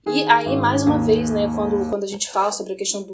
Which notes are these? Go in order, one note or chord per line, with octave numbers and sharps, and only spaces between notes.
D#3 G#4
G#1
D#2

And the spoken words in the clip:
E aí, mais uma vez, né, quando, quando a gente fala sobre a questão do